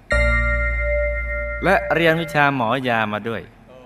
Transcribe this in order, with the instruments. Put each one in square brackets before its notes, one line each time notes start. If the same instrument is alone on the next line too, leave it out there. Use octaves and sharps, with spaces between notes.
[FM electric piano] A#1 D5 F6 A#6 C7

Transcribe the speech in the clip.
และเรียนวิชาหมอยามาด้วย